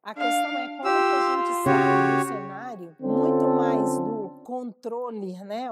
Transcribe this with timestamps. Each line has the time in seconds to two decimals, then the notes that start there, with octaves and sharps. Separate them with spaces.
0.16 D4 F5
0.85 F4 G4 E6
1.66 C#3 F#4 G4 C#5
3.02 D3 C4 C#4 F4 A4